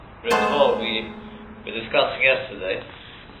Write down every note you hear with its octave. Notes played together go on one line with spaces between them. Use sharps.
G#3 A3 B3 C5 A5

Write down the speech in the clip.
Ritva we were discussing yesterday.